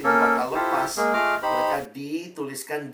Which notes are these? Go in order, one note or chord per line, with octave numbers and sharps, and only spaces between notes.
A#3 C#4 A4
E4 F4 G4 A4 C5
G#3 A#3 G#4
A3 F4 G#4 D#5 D6 F6
D#4 G4 C5 B5